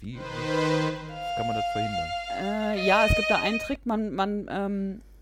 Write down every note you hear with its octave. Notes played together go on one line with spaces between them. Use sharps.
D#3 B4 C5
F5
D#5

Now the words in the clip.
Wie, wie kann man das verhindern? Äh, ja, es gibt da einen Trick, man, man ähm,